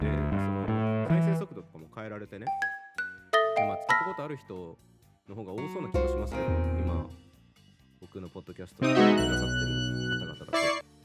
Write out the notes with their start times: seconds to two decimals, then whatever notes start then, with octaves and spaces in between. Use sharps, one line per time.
0.01 D2
0.32 G2
0.68 A2
1.10 E3
2.47 G5
2.62 G#6
2.98 F#6
3.33 A4 E5 D#6 A6 A#6 G7
3.56 D#5 F5 G5 D7
3.89 A5 B5 E6 F6 A#6 B6
5.58 F#3
5.94 C2 F4 F#4 C5
6.32 A#2 D#3 C4
6.48 E2
8.81 C3 C4 D#4 D#6
8.95 G#3 B3 D#4 F#4 D#5 E5
9.17 B1 F#6
10.53 E4 D5 C#6 C7